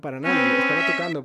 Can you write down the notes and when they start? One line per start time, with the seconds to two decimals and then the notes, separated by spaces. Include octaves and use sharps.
0.25 C4 C#4 B4
0.77 E5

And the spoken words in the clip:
para nadie. Estaba tocando,